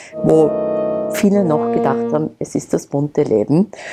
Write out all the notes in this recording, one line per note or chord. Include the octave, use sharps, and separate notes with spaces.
F#2 D#3 A3 E4 B4 D#5
A#2 A#3